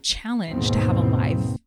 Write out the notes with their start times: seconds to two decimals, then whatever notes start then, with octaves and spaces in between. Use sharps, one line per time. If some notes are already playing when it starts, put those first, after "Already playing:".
0.49 D#2 G#2 B2 C4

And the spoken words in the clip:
challenge to have a live